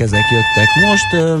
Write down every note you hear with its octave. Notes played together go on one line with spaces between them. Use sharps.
A5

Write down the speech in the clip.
ezek jöttek most, uh,